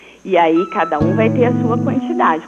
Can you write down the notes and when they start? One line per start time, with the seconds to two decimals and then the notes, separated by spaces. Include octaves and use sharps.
0.56 E6
1.01 A2 D#3 C#5
1.45 B3